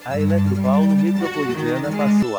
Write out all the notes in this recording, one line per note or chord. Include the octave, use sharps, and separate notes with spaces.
G2
G3
F#4
D#3
G#3